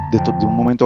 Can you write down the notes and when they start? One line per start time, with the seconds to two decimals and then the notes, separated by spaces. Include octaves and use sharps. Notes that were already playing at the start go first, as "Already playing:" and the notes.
Already playing: F2 D3 A5 A#5
0.18 F3 G5